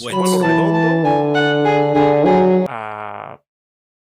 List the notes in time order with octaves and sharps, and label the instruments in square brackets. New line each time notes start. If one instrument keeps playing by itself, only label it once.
[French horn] F#3 [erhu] B5
[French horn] E3 [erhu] A5
[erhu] A5
[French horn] D3 [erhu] G#5
[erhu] F#5
G#4
[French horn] D3 [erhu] G#4
[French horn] F#3 [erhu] G#4